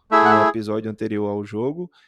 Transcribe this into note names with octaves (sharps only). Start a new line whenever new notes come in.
A3 E4 G#4 E5
F#5
E5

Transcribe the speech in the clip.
no episódio anterior ao jogo